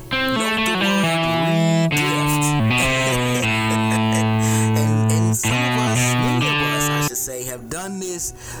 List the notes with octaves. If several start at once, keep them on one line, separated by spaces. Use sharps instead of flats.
C4
A3
A3
F#3
G3
E3
D3
A2
B2
C3
B2
A2
A2
B2
A2
B2
D3